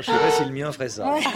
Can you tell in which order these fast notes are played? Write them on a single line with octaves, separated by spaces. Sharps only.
A#4 F#5 A4